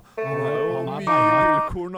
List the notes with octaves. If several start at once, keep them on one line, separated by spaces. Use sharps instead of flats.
A3
D#4 D6